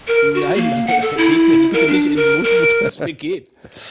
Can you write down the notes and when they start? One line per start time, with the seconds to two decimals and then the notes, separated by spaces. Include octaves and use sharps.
0.07 A#4
0.35 F#4
0.55 A#3
0.87 F#5
1.02 A4
1.17 E4
1.73 A#4
1.88 D4
2.16 A#4
2.44 A#4